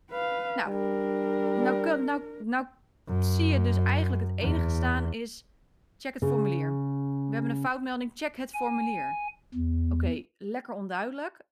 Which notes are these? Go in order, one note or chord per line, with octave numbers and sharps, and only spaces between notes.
B4 F5
G3 D4 A#4
F#2
E2
C#3
G#5
E2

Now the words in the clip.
Nou, nou, nou, nou zie je dus eigenlijk het enige staan is check het formulier. We hebben een foutmelding, check het formulier. Oké, lekker onduidelijk.